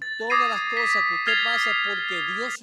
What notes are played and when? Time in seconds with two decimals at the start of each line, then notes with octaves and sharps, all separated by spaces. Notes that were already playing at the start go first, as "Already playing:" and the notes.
0.02 A6
0.30 D6 D#6 G#6 A#6 C7 D#7
0.77 B6
1.27 F6 G#6 A6 C7 F7 G7